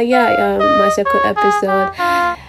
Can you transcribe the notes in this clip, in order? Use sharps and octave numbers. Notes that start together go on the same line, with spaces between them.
F5
D#5
C#5
G#4
G4
F4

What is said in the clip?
yeah um my second episode